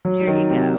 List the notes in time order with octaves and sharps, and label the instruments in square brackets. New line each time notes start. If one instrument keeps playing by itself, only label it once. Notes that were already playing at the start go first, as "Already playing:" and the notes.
[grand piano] F#3
D#3
C3